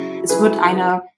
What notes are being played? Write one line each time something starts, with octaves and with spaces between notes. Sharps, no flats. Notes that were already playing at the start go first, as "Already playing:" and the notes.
Already playing: C#3 F#3 C#4 E4
C#3 F#3 C#4 E4 G#4 B4